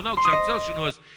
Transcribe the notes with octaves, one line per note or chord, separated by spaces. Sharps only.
C6
D#6
D#5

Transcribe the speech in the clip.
un augšām celšanos,